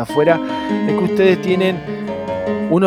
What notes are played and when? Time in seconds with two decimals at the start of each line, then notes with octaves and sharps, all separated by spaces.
0.09 D#4
0.29 C4
0.49 D#4
0.69 G#3
0.89 G#3
1.08 G#3
1.28 D3
1.48 F3
1.68 D3
1.87 G#3
2.07 F#2
2.28 F#2
2.46 G#3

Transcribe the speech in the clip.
afuera, es que ustedes tienen una